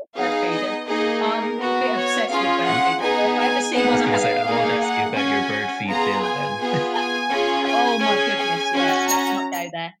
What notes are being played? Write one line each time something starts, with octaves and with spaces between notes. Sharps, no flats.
B3 D#4 G#4 F5
D#5
A#3 D#4 G#4 D#5
A#4
B3 F#4
C#5
C#4 F4 G#4 F5
F#5
B3 D#4 G#4 G#5
G#5
B3 D#4 G#4 F#5
F5
A#3 D#4 G#4
F#5
C#4 F#4 G#5
B3 F4 G#4 A#5
G#5
B3 F4 G#4
G#5
C#4 F4 G#4
G#5
C#4 G#4
G#5
C#4 F#4
A#5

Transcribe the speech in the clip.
Bird feeders. Um, a bit obsessed with bird We- feeders. So if I ever see I one, was I have. say, I won't ask you about your bird feed bill then. Oh my goodness, yeah. Let's not go there.